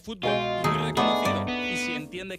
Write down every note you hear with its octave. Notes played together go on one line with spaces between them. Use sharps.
B2 G#3 F4 G5
D#2 A3 D#4 G#4
A3 B3 D4 D#4 G#4
G2 D5
B3